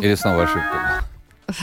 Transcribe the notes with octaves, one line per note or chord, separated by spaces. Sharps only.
F5
D#4
G#5
F#4
F#5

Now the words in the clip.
Или снова ошибка была?